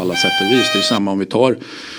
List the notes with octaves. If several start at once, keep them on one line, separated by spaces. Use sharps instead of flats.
G5
D#5